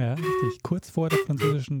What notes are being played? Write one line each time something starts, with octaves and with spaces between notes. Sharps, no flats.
F4
F#4
G4
G#4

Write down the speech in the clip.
Ja, richtig. Kurz vor der Französischen